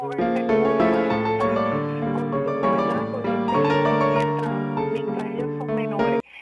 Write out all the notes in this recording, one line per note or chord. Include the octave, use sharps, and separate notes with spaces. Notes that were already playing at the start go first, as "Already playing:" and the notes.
Already playing: C#3
F3 A#3
C#3 A3 A4
C#4 C#5
F3 A3 E4 E5
F4 F5
A2 A4 A5
A4 A5
G3 A#3 C#5 C#6
D5 D6
D3
G3 A#3
C#3 C#5 C#6
D5 D6
E3 G3 A#3 C#5 C#6
D5 D6
A2
G3 A#3
A#5
D3 C#5 C#6
A5
A#4 A#5
A3 D5 D6
C#5 C#6
D3 A#4 A#5
A#3
G3
C#3 A4 A5
G3 A#3
D3
A3
C#3 A#3 A#4